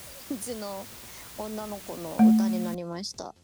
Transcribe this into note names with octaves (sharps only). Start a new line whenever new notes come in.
A3